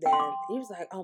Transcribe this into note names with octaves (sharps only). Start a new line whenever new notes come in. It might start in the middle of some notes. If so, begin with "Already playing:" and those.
G5
C6
D6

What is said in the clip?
Then he was like, "Oh